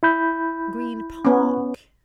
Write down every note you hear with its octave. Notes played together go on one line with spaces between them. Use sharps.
E4 B5 G6
B3 C#4